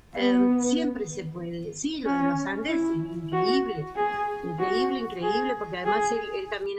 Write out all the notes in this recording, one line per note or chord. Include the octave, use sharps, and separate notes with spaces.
B3
C#4
E4
F#4
G#4
F#4
G#4
G#4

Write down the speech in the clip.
em, siempre se puede, sí, lo de los Andes es increíble, increíble, increíble, porque además él, también